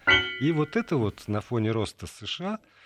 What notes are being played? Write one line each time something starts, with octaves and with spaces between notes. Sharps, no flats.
F6 B6 C#7 F#7 G7